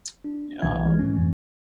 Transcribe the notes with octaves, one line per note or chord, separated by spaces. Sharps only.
D4
B1 E3 G#6
G#3
G#2 E3 A3 C#4
F2 C4